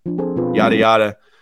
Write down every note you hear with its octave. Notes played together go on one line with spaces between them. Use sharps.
F3 D4
C4 G#4 A4 C5
B2 C4 F4 B4
F#3 G#3 C4 C#4
F#3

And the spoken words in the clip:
yada yada.